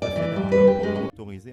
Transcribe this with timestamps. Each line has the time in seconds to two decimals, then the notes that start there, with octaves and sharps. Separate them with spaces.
0.02 D5
0.16 E3
0.36 G3
0.52 B4
0.67 G4
0.83 G#3
0.96 C#4